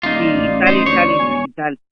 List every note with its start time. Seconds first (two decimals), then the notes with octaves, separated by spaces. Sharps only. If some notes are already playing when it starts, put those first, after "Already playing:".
0.03 D#1 D#4 F4 D5
0.33 A1
0.67 D#4 C5
0.86 D2 C#5
1.19 E1 G#5